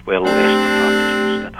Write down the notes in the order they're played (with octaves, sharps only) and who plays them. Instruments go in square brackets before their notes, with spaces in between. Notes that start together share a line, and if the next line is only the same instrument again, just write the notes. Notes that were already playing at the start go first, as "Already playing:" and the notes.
[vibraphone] A3 G4 [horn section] C4 D4 A4